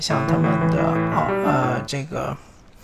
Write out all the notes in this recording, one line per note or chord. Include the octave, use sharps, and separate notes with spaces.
A2
E3
A2
E3
E3
A2
B1
G3
D4
A2